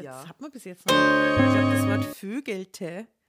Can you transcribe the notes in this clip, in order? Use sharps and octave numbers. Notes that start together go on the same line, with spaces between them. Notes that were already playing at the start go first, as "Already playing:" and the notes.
D2 C5 C#5 D#5
G#2 C4